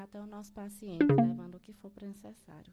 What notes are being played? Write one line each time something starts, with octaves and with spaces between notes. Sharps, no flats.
D4
C#3
A#3